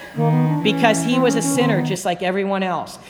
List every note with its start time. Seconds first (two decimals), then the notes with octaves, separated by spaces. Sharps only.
0.16 D#3 A#3
0.31 B3
0.48 D4
0.63 E3 C#4
1.10 C4
1.25 C#4
1.42 C#4
1.57 D#3 C4
1.74 B3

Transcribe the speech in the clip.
because he was a sinner just like everyone else.